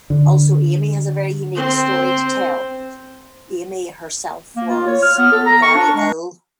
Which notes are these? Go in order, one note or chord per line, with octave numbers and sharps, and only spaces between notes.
D3
C4 C5
A#3
F4
C#5
F6
B3
A4
A#5
C#6
D4
G#3